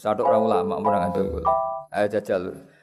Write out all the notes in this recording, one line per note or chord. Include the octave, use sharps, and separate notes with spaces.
C5 F5 G#5 B5
A4
C5 F5 G#5 B5
B4
E5 G5 B5 D6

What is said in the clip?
Satu orang ulama mun ngandung kula. Ayo jajal.